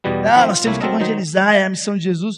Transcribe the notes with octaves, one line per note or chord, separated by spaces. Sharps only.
E2 B2 G3 B3
D#3 F3 A#3 C4
F4
C2 A3 A#3 E4 C#5 E5
F#3 C4 A4 A#4 D#5
D#3 F#3 D#4 C5